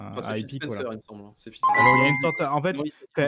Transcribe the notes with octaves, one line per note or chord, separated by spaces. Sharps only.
C6
G#5
B6
B5
C7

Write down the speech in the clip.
Enfin, c'est à Phil Epic, Spencer, voilà. il me semble, hein. C'est Phil Alors il y Spencer a une sorte en fait, Non, ils ils ont